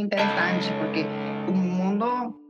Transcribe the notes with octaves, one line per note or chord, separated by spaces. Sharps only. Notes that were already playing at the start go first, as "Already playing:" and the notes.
C#2 F#2 D#4 A4 D#5 A5 B5